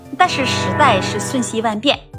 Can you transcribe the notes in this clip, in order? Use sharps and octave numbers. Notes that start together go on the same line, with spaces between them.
G2 B2 E3 G#3